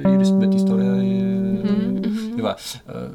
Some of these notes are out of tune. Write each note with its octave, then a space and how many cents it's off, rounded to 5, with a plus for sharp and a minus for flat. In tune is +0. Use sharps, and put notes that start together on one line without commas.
G3 -30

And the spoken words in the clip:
bet istorija. Uh, tai va,